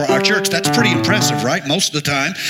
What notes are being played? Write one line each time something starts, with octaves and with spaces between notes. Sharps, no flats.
G3
D3
B2
A2
B2
D3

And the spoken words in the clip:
our church. That's pretty impressive, right? Most of the time,